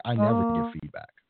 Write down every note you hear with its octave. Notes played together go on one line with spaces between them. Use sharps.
G#3
A#3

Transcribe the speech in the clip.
I never give feedback.